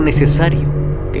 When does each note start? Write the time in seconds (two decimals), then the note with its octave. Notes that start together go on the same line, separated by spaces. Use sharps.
0.16 D3